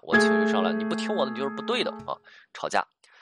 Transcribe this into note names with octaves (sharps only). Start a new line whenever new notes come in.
A3 G#4 G#6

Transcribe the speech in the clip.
我情绪上来，你不听我的，你就是不对的啊。吵架。